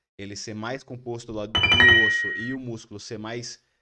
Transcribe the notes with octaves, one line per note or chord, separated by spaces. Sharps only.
F#7
D7
F#7
A#6
F#7